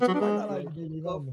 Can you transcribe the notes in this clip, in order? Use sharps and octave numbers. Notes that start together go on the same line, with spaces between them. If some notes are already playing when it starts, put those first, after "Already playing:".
B3
F#3
D4
G#3